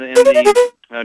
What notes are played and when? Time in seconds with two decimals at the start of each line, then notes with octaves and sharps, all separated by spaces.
0.16 B4
0.25 C#5
0.35 D#5
0.45 G#4
0.56 B4